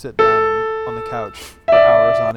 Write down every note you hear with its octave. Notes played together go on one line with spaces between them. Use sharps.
A4
E5
D5